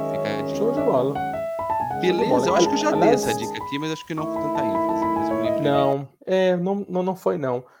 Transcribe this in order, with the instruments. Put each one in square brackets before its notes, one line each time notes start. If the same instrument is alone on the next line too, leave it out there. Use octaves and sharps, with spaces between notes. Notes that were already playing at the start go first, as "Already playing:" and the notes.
Already playing: [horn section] F#2 D#3 G#3 C#4 [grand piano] E5
[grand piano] E5
F#5
E5
B5
A5
G#5
[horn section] D#3 G#3 C#4 G#4 [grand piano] F#5
[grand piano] G#5
A5
A5
B5
A5
A5
G#5
G#5
A5
B5
[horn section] D#3 A3 E4 [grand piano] C#6
[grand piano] B5
A5
B5
A5
B5
G#5
C#5
D#5
D#5